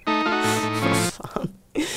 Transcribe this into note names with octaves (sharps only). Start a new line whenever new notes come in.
A3 D#4
A3 F4
D#4 F#4
A2
D#4
A2
F3 C#4